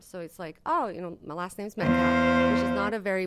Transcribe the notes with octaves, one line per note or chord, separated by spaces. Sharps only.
E2 C5 F5